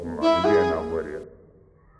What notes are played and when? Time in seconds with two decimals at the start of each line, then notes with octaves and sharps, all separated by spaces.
0.21 E4
0.44 G#4